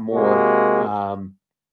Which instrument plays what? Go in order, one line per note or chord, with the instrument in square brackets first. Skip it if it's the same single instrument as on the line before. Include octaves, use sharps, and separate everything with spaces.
[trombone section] C3 G#3 A#3 F#4